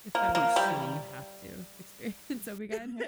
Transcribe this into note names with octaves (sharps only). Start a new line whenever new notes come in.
A#3
A#3
G3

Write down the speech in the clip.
If by want, do you mean you have to experience OB-GYN?